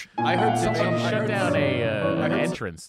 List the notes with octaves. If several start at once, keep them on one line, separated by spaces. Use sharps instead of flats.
A#2 G#5
G5
A#2 F#5
A3 F5
A#2 E5
A#2 D#5
A#2
C#3
F#3
G2 D5
C#5
D#3 D5
C#3
C#3
E3 C#5
B3 D5
F#3 D5